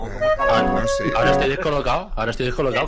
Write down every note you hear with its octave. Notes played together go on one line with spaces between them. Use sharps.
D#5
C#5
C#3 F#3 B3
C#3 F#3 B3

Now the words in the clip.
¿Cómo está la Ah, no sé. Ahora estoy descolocado, ahora estoy descolocado.